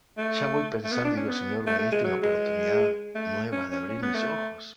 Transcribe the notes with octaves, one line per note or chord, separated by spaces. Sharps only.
A3
A3
B3
D4
C#4
B3
A3
A3
G#3
F#3
G#3
A3
C#4
C#4
C#4
B3
A3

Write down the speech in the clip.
Ya voy pensando y digo, Señor, me diste una oportunidad nueva de abrir mis ojos,